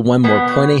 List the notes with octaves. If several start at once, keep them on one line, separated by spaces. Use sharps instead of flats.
B2 B3
B2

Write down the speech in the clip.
one more pointing